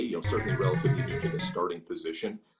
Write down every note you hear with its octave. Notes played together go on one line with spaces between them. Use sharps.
G#2
A2
C3
C3
E3
C#3
C3
C#3
E3
F#3